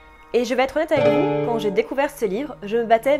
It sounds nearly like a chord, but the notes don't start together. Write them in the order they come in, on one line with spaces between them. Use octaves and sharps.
D3 D4 G#4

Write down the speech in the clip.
Et je vais être honnête avec vous, quand j'ai découvert ce livre, je me battais